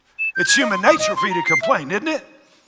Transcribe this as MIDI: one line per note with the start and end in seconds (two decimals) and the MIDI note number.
0.19 0.29 100
0.35 0.46 91
0.48 0.57 92
0.60 0.69 75
0.72 0.80 84
0.85 0.96 87
0.99 1.12 75
1.16 1.26 84
1.31 1.44 82
1.46 1.60 96
1.62 1.69 76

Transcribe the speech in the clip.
It's human nature for you to complain, isn't it?